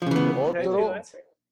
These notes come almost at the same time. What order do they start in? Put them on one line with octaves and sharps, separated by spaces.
F3 C#3 E3 B3